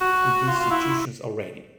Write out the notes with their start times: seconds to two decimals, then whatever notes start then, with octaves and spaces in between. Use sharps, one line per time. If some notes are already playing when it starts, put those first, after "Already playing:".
Already playing: F#4
0.48 F4
0.60 F4
0.71 E4